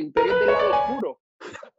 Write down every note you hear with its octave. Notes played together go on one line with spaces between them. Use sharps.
A#4
B4
C#5
D5
G#5